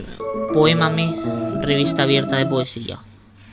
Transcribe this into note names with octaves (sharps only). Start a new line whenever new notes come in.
A4 C#5
A3
E4 D5
A#2
A4 E5
A3
E5
E4
E5
A#2
E4
G3
C#4
E3
E4
G3
C#4
E3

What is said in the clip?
Poemame, revista abierta de poesía